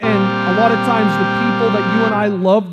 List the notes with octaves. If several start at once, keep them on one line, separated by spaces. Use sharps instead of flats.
A#2 G3 C4 G4 F6